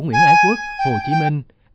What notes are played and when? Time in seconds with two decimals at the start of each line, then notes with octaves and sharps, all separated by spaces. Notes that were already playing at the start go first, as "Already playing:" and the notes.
0.13 G#5
0.79 G5
1.11 G5